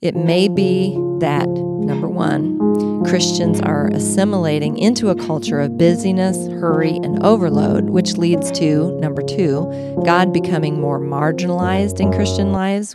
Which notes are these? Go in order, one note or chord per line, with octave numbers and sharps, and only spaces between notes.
F3
C#3
F4
F3
G#3
D#4
G#3
F3
G#2
G#2
G#2
A#3
F4
A#3
A#3
F3
F3
G#2
G#2
F3
C#4
C#3
C#3
C#4
F3
F#4
A#4
C4
F#2
F#2